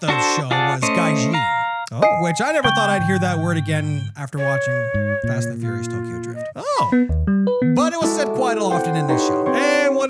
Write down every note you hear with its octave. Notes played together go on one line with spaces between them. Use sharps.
D4 F#4 A4 C5
F4 G#4 D5 F#5 A5
A3 C#4 C5 D#5
F5 A#5
D#5 G#5 C7
C#3 G#3 B3 G5 C#6
G#2 D3
C#5
G#2
A#2
F4
D#5
B5
B3
D#2
G3
B4
B3
G#3 E4 F#4 A4 D6
C4 C5 D5 F#5 G5
D#4 G4 B4 C#5 F#5 C6
C4 C#5 C6